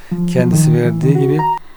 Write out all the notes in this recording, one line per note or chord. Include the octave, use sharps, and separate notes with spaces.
F3
F3
D#3
E3
D#3
F#4
A#5